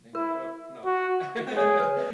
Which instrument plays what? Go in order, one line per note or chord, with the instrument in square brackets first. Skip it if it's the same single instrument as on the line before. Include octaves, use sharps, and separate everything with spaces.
[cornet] E4 [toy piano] A#4
[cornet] F#4
[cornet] G#4 [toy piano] C#5
[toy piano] B4